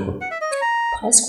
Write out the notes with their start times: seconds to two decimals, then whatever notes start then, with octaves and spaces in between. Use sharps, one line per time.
0.21 F#5
0.31 E5
0.41 D#5
0.51 C#5
0.61 A#5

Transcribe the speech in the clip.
Quoi. Presque.